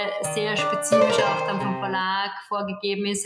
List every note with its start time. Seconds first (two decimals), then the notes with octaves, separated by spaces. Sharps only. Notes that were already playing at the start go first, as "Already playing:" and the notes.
Already playing: D5
0.24 D#3
0.58 D4
0.92 A3 D5
1.01 C5
1.10 A#4
1.18 C5
1.27 D#3
1.60 C3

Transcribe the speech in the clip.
sehr spezifisch auch dann vom Verlag vorgegeben ist.